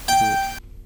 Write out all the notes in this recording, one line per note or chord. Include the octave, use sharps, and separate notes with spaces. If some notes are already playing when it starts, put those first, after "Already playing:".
G5